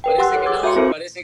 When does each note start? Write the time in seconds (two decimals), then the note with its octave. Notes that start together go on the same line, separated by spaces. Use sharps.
0.04 A#4 B4 G5
0.18 G4 F#5 C6 E6 F#6
0.32 A4 C#5
0.46 G#4 D6 E6 G#6
0.63 F#4 E5 F5 C6 C#7
0.76 C4 E4 F#4 A4 A#4 C5